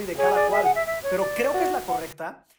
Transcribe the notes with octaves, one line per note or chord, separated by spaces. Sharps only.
G#4 C#5
D5
E5
F#5
E5
E5
C#5
D5
F#4
F#5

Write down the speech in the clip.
y de cada cual. Pero creo que es la correcta,